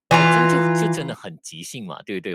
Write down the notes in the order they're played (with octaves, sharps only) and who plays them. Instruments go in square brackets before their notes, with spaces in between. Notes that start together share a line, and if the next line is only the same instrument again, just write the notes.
[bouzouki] E3 F4 A#5